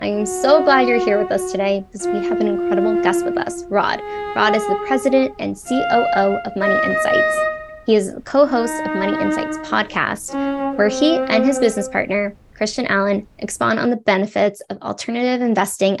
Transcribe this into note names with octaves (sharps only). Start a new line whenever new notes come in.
F#4
F4
F4
G#4
F5
D#5
D#5
D#4
C#4
C4